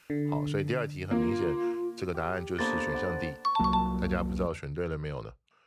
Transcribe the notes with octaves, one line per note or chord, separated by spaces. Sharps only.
D3
A#3 F4
G4
A#3 B3 D4 A4 C5 A5 A6
F#5 D6
C2 F#3 A#3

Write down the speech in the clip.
好，所以第二题很明显，这个答案就是选项 D。大家不知道选对了没有呢？